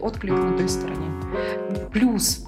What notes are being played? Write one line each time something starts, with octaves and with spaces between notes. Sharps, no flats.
C#3 F#3 F#4 D6
F#3 G#3 C5